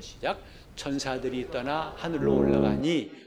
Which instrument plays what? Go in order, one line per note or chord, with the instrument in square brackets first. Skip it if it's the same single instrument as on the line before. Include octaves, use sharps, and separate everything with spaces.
[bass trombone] C#2